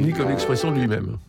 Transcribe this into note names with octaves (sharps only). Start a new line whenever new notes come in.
G4
G2 F#4
A4
G4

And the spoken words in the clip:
Ni comme l'expression de lui-même.